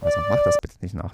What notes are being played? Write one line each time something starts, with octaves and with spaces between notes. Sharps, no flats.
D5